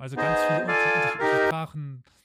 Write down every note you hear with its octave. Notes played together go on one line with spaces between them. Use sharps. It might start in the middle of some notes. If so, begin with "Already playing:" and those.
B3 D#4 G#4 C5 D#5
F4 A4 D5 F5 G#5
D#4 G4 A#4